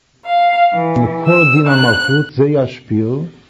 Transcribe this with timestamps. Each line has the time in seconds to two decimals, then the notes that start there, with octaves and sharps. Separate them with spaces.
0.26 F5
0.74 E3
1.26 E6
1.66 F#6